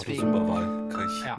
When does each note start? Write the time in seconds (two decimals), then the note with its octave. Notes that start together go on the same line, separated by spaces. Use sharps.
0.18 A2 F3 A3 D4 D#6
0.56 D#6
0.95 E6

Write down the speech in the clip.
ist auch eine super Wahl. Kann ich ja.